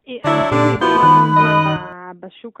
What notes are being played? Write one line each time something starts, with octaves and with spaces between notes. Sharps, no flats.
D3 F#3 D4 E4
A#2 D3 D4 G4
F3 B3 E4 F#4 B5 G6
D#3 F#6
F#2 D#5